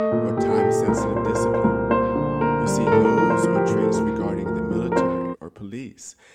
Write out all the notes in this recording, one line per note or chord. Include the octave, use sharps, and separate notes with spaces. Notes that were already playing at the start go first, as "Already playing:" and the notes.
Already playing: A3 D#5
A#2
A#2 G4
A4
G4
A#2 A4
A4
C2 A#4
C5
A#4
A#2 C5
A#4
A#2 C5
A#4
C5
C2 A#4
A#3 C5
D3
A#3 A#4
G3
A#4
A2 A4
A#4
F3 A#4
C5
F3 A#4
G4
A2 G4
A4
D2 A#4
F3
D2 A#4
F3
A#4
C4 C5